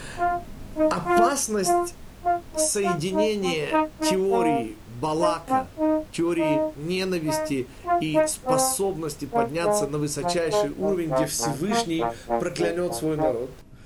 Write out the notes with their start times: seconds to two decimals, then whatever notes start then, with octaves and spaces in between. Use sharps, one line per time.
0.18 F4
0.77 D#4
1.07 F4
1.65 F4
2.25 F4
2.54 D#4
2.84 F4
3.13 D#4
3.43 C4
3.72 D#4
4.02 D#4
4.32 A#3
5.20 D#4
5.49 C4
5.79 D#4
6.38 D#4
7.27 D#4
7.86 F4
8.15 D#4
8.45 C4
9.34 A#3
9.63 G#3
10.22 F3
10.51 G#3
10.81 D#3
11.11 C3
11.40 A#2
11.70 A#3
11.99 A#2
12.29 A#2
12.58 G#2
12.88 A#2
13.17 D#3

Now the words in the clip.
Опасность соединения теории Балака, теории ненависти и способности подняться на высочайший уровень, где Всевышний проклянет свой народ.